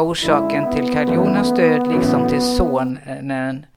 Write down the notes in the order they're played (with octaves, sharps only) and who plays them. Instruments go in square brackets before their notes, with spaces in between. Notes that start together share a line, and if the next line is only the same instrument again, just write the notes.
[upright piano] F#2 D3 G#3 [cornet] E4
[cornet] B3
[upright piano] G#1 F#2 E3 A3 E4
A1 A2 F#3 C#4 F#4